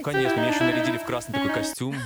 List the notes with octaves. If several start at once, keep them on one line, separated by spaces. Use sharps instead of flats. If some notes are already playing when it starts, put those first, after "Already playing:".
G4
E4
D#4
D4
E4
D#4
E4
C#4
D#4